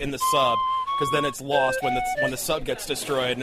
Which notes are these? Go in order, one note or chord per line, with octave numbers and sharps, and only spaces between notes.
C6
C#6
C5
F#5
D5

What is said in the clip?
in the sub because then it's lost when the when the sub gets destroyed and